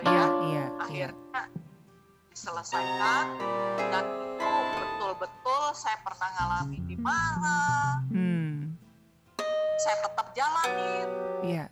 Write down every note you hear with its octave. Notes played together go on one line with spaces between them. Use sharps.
D4 F4 C#5 D5
C3 F#3 D#5 A#5
C6
A#2 G3 D5 B5
C4 G#4 E5
G2 G#3 E4 A5 B5 C6
D#2 A4 D#6
B1
C#3
F2
A#3
A1
F3
B2
C3
A3
D#5
F#3 B3 G4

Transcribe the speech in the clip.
Iya, ya iya, iya. akhirnya diselesaikan dan itu betul-betul saya pernah ngalami di mana Hmm. saya tetap jalanin Iya.